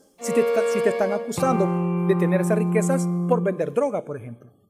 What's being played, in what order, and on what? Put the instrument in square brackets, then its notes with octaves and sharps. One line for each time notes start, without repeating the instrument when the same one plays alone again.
[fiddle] A#3 C#5
[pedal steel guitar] F3 G4